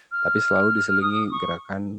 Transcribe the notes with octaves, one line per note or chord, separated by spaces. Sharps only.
F6
D#6
D#6
C#6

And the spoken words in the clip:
Tapi selalu diselingi gerakan